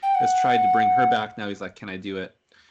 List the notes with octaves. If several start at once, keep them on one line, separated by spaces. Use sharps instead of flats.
G5
F#5